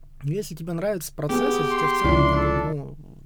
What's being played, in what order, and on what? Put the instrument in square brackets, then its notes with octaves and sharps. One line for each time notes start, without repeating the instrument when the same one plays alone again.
[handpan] B3 G#4 [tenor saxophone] G4
[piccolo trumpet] C6
[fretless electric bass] C#2 [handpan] D3 F3 E4 [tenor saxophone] D4
[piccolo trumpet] A4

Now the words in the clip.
Если тебе нравится процесс, если тебе в целом, как бы, ну,